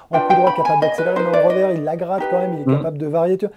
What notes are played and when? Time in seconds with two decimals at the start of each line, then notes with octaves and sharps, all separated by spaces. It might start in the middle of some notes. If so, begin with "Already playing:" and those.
0.13 D4 F4 B4 G5
0.30 G5
0.47 B5
0.65 G#5
0.82 D#5
0.98 B4
1.16 D#4 B4 C5
1.33 D5
1.50 D#5
2.18 D#4 G4 B4